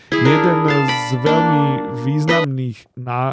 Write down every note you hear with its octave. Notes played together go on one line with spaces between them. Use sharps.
E4 G#4
D4 A#4
F5 A5
D5 B5
A#3 D4
D4 B4 D#5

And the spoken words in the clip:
Jeden z veľmi významných